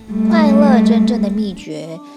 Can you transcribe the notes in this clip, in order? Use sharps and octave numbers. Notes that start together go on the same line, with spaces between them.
G3 A3